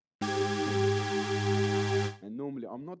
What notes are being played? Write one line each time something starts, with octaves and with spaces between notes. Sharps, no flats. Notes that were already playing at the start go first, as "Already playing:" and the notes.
G#2 G4 G#6